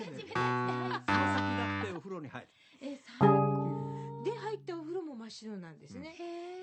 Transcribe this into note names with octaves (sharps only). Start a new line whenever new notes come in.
B2
G2
C#3 G3 G#4